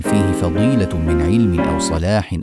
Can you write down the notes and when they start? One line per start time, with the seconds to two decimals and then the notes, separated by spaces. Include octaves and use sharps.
0.04 D#3 G#3 C4 D#4 G4
0.55 G#3 C4 D#4
1.07 F3 C4 F4
1.58 A#2 G3 C#4 F4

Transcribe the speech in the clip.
فيه فضيلة من علم أو صلاح